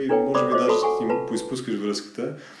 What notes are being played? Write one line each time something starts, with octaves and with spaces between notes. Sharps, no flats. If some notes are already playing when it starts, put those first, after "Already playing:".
D4 E4 A4 B4 C#5 G5
C5 D5 B5 D6 D#6
F4 C5 C#5 D#5 D6
F4 F#4 A4 A5 B5 D#6
A4 F#5 G#5 C#6
F4 B4 A5 B5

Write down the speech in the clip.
и може би даже ти поизпускаш връзката.